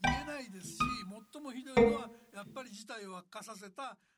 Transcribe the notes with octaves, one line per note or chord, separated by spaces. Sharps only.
G5 B5
D#6
A#3